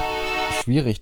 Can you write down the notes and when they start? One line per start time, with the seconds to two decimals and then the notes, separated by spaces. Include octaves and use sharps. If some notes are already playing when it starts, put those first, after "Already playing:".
Already playing: D#4 F#4 A4
0.24 E6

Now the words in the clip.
schwierig